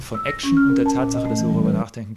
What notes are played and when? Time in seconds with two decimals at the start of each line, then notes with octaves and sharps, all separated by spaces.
0.15 E6
0.27 A#6
0.43 C#4
0.57 F6
0.70 A#4
0.86 A5
1.02 A#2
1.14 D#5
1.25 A3
1.38 E3
1.50 G3
1.65 B4